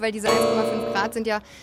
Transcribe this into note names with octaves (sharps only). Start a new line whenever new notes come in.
D2 A#2 C#6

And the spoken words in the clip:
Weil diese 1,5 Grad sind ja